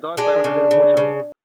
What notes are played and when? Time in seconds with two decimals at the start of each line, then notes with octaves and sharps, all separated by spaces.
0.17 G#3 D4
0.44 C#3
0.71 C#3
0.97 C#3